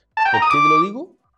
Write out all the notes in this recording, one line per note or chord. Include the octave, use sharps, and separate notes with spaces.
A5
G5
A#5
D#6
D6